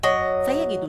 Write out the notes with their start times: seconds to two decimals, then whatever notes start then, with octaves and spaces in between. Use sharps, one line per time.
0.03 F#3 D#5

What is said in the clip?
فيجد